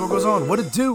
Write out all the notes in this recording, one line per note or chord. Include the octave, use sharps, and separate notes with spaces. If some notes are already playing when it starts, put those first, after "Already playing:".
Already playing: E3 A3
G#4 B4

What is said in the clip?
What goes on? What it do?